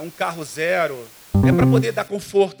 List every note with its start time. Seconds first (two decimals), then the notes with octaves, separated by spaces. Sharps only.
1.35 G2
1.43 C3
1.52 F3
1.61 C3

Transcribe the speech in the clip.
um carro zero, é para poder dar conforto